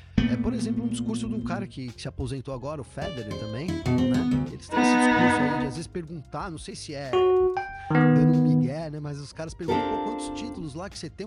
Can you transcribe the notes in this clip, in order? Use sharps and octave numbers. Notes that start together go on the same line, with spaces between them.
A#2 A3 B3
D5
C5
E4
B2
C4
B3
D2
B3 D#4
F#4
G5
D#3 B3
C4 D4 F4 G4 A4 A#4